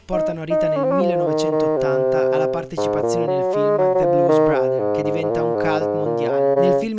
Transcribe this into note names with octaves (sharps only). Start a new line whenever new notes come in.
D#4
D#4
C#4
C4
C#4
F3
D#3
D#3
C3
G#2
A#2
F#3
G#3
F#3
F#3
F3
D#3
C3
G#2
G#2
G#2
A#2
G#2
G#2
A#2
C#3
C#3